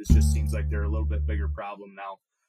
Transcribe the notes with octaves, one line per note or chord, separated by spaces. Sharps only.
D2